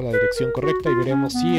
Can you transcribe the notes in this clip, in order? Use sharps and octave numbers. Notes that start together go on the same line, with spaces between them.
B4
A#4
F#4
F4
C#4
B3